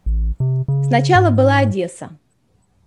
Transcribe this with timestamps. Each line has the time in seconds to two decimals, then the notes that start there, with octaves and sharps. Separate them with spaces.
0.06 A1
0.40 C3
0.68 C#3
1.15 G#2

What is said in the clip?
Сначала была Одесса.